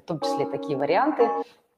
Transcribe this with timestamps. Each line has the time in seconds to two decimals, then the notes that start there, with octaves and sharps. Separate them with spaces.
0.21 C#4 D#4 A#4 C#5 G#5 C#6
1.19 C#4 A#4 D#5 G#5 C#6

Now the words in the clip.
том числе такие варианты,